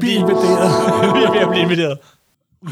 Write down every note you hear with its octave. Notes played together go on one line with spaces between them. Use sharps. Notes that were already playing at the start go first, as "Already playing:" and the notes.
F#2 B2 F3 A3 E4 F#4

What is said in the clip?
blive invaderet vi er ved at blive inviteret.